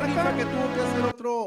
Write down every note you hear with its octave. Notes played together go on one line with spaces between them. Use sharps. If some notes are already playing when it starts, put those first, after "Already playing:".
Already playing: G#2 E3 C#4
B3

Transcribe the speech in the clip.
rifa acá. que tuvo que hacer otro,